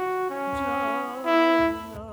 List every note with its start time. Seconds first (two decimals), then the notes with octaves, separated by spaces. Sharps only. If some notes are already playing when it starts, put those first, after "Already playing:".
Already playing: F#4
0.30 C#4
1.25 E4